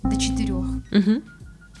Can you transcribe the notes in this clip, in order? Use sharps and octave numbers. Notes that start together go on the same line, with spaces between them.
A1 C4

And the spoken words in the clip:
до 4. Угу.